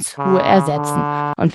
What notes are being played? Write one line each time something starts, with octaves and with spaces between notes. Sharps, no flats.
C#3
D3